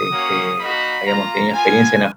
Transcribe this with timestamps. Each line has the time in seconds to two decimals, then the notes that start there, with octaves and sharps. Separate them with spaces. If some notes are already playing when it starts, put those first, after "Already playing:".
Already playing: D#6
0.11 A#3 C#4 F#4
0.58 A#3 D#4 F#4 B5
1.06 A#3 F4 A#5
1.53 B3 F4 G#5